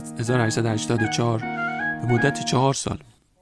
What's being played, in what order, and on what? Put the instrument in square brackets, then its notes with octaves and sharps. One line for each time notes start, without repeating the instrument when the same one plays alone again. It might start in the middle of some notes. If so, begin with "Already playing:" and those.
Already playing: [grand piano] D#3 A#3 D#4
[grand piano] D#3 [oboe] G#5
[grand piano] A#3 D#4
[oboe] G#5
[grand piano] D#3 [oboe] F#5
[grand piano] A#3 F4 A#4 [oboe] F#5
[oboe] F5
F#5
[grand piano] D#3 [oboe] G#5
[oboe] F#5
[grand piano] A#3 F4 A#4 [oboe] G#5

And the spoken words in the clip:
1884 به مدت چهار سال.